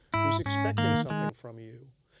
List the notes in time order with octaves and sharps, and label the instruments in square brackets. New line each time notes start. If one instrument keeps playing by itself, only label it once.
[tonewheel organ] G#2 [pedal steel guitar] E4
[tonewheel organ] G#2 [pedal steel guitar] C#4
[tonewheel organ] D#3 [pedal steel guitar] A#3
[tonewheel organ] D#3 [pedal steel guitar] G#3